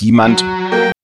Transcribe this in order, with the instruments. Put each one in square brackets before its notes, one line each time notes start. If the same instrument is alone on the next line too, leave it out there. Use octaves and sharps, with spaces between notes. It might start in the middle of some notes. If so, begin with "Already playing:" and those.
[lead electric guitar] F#3
[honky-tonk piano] A#3 [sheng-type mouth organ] G5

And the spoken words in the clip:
jemand